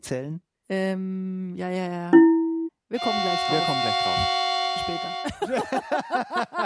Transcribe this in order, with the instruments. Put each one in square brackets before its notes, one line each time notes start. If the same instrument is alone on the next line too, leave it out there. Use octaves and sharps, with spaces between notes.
[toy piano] E4
[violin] F#4 F5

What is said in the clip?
Zellen. Ähm, ja, ja, ja. Wir kommen gleich drauf. Wir kommen gleich drauf. später.